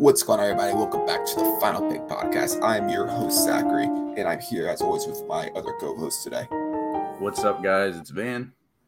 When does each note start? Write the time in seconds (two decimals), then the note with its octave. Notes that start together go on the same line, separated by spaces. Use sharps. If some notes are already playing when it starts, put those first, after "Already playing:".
Already playing: F4
0.51 F4 F5
0.72 G4 G5
0.93 G#4 G#5
1.15 A#4 A#5
1.36 E4 A4 A5
1.79 D#4
2.22 D#4 F4 F5
2.51 D#4 D#5
2.79 F4 F5
3.08 D4 F4 F5
3.37 E4 E5
3.65 F4 F5
4.80 G#4 G#5
5.66 A#4 A#5
6.51 D#4 A#4 A#5
6.73 A4 A5
6.94 G4 G5
7.38 G4 G5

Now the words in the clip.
What's going on, everybody? Welcome back to the Final Pick Podcast. I'm your host, Zachary, and I'm here as always with my other co host today. What's up, guys? It's Van.